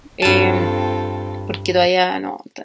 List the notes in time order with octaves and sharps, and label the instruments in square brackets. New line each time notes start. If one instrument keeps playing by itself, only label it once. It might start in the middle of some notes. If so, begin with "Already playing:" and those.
[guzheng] G2 A5 [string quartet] C4 F4 A4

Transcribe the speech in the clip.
em, porque todavía no